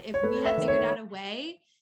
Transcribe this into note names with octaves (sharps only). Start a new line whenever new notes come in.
C#5
A3 B4
E5
D#3
C#5